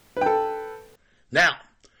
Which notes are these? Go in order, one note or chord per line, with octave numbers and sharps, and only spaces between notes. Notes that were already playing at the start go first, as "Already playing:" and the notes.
A4 B4 G5